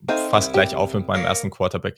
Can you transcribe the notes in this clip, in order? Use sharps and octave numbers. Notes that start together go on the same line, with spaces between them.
A3 C4 D#4 F5 G#5
C2 E4
G4
A#3 A#4 C#5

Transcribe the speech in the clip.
fast gleich auf mit meinem ersten Quarterback.